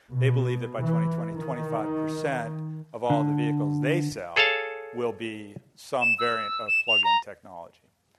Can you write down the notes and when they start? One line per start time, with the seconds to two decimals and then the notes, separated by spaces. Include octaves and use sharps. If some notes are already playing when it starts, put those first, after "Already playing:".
0.11 B2
0.82 E3
1.35 D#3
3.10 D3
4.36 G#4 A4 C#5 F5 A5
6.01 E7
6.19 E6
6.68 E7
6.88 F7
7.04 A#5